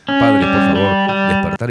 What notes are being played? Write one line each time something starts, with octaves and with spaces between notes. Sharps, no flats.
C#4
G3
G3
G3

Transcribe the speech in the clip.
Padres, por favor, despertar